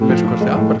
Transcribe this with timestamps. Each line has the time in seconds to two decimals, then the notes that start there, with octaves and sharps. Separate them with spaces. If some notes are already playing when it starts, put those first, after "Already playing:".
Already playing: A2
0.09 F3
0.25 F3
0.41 G#3
0.56 A2